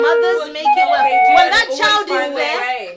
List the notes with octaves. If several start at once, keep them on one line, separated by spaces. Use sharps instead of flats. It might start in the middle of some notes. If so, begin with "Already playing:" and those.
Already playing: A#4
G#5
F#5
F5
G#5
F#5